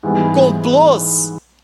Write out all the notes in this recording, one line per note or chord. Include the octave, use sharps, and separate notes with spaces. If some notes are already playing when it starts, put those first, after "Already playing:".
G#2 E3 G3 B3